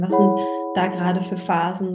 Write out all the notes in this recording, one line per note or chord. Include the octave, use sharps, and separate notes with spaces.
E4 G#4 C#5 F#5 B5